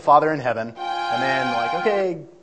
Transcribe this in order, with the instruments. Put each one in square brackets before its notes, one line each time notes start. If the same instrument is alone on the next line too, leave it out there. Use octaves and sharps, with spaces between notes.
[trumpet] F4 [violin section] G5 G#5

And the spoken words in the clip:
Father in heaven, and then, like, okay,